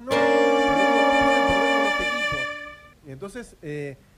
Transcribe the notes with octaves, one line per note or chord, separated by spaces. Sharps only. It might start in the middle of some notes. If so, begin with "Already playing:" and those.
A#3 C#4 D4 A#4 C5 D5